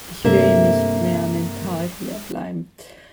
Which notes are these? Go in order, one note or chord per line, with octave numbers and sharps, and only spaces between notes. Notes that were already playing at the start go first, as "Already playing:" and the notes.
G2 C3 A3 A#3 E5